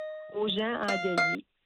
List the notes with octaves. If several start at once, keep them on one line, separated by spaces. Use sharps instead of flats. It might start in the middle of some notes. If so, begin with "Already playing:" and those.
Already playing: D#5
F5
F5